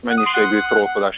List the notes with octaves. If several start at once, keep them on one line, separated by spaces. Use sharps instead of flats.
F#5
D#6
C6
F#5